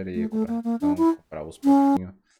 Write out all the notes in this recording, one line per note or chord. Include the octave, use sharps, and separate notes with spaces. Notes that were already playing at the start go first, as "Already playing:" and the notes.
A3
A3
A#3
A#3
D4
E4
C#4